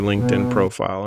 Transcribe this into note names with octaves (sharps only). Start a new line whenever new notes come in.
B2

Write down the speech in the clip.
LinkedIn profile.